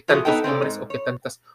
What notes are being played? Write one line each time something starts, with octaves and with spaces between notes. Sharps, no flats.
F3 A3 F4 F#4 G#4
B3 D#4 A4 G5
C4 C#4 A4 D5
G#2
C#5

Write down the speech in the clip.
tantos hombres o qué tantas